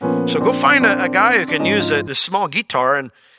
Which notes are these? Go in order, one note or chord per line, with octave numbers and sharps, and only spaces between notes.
A#2 F3 A#3 B3 C#4
C4 D4
C4 D4
D4
G#2 F3 G#3 C#4 D#4
D#4 F4